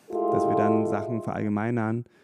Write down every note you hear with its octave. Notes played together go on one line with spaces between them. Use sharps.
G#3 A3 E4 F4 G4 A4